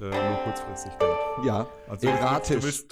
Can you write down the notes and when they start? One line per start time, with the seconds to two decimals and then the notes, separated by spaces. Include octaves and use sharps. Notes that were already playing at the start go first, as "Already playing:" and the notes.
0.12 D3 G3 C4
1.00 A4 D5
2.07 C4 G#4 C6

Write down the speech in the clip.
äh, nur kurzfristig denkt. Ja, Also du willst- erratisch. Du willst,